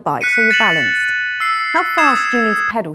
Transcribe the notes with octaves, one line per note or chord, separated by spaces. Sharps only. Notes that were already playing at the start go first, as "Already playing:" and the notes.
F#6 B6 C#7 D#7
A6 E7 F#7
E6 C7
D#6 E6 G#6 C7 E7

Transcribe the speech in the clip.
bike so you're balanced? How fast do you need to pedal